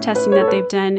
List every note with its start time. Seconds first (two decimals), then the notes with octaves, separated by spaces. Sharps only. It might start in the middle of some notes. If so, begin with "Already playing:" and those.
Already playing: A2 C#4 E4
0.15 B4
0.32 C#5
0.41 A4
0.48 B4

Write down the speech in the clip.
testing that they've done.